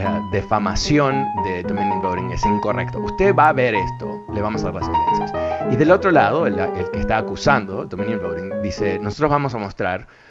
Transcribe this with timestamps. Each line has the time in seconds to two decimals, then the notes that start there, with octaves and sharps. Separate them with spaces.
0.05 G#2 B5
0.32 G3
0.58 G#2
0.85 G3
1.11 G#2 G#5
1.37 G3 A#5
1.64 G#2 B4
1.77 G#5
1.90 G3 A#5
2.04 A#5
2.17 B2 B5
2.43 G#3 A#5
2.69 B2
2.96 G#3
3.23 B2
3.49 G#3
3.75 B2 A#5
4.01 G#3
4.28 E2
4.54 D#3 G#3
4.81 E2 B5
4.94 A#5
5.07 D#3 G#3 A#5
5.21 G5
5.34 E2 D#5
5.51 G5
5.60 D#3 G#3 E5
5.87 E2 C#5
6.00 B4
6.13 D#3 G#3 C#5
6.26 C#5
6.40 G#2 B4
6.52 G#4
6.66 G3 G4
6.79 A#4
6.93 G#2 B4
7.19 G3
7.45 G#2
7.72 G3
7.98 G#2 B4
8.24 G3 B4
8.51 G#2 C#5
8.77 E3 G#3 G#4